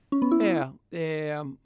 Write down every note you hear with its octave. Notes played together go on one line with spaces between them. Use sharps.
C#4
B3
E4